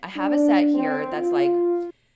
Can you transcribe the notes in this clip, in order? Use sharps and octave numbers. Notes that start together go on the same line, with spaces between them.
D4
C4
F4